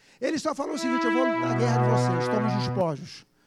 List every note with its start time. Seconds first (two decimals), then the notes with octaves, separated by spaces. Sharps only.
0.66 E4
1.32 B2